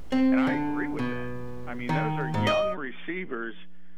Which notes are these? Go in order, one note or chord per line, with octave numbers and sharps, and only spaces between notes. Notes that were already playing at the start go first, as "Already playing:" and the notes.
C4
D3
B2
D#3
G#2
D#5